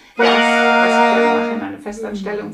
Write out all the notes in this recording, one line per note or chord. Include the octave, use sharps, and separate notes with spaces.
A#3 A#4 D#5 F5 F#5